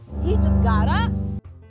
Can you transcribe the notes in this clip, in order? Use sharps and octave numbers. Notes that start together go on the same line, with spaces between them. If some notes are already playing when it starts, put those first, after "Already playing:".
D2 G2